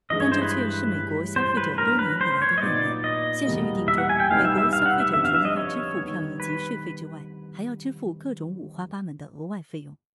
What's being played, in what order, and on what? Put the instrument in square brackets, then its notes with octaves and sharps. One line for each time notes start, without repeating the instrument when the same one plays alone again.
[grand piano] G2 E3 G#3 [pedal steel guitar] D#5
[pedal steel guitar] C#5
C5
B4
[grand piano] A2 E3 G3
[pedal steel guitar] C5
B4
[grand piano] A2 F#3 B3 D4 [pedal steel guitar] A#4
[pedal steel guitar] B4
C5
C#5
D#5
[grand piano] A#2 F#3 B3 D#4 [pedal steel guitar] D5
[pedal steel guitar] D#5
[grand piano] E2 B2 G3 A#3
[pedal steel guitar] E5
F#5
G#5
G5
[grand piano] C2 B2 G3 B3 D#4 [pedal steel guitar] F5
[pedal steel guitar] E5
E5
F5
F#5
E5
[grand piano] F2 D3 G3 B3 D4 [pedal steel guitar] E5
[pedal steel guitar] F5
E5
D#5
C#5
[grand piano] D#3 G3 B3
[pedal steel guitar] B4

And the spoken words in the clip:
但这却是美国消费者多年以来的怨念。现实预定中，美国消费者除了要支付票以及税费之外，还要支付各种五花八门的额外费用，